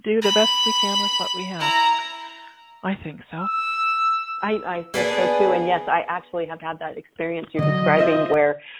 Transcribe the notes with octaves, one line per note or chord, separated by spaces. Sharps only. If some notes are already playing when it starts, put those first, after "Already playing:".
B5
E4 A#5
E6
A#3 B3 D4 G#4
D3 F#3 D#5
F4 C5 E5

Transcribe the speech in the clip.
do the best we can with what we have. I think so. I, I think so too. And yes, I actually have had that experience you're describing where